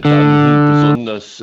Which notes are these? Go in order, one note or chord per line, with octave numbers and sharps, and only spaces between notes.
D3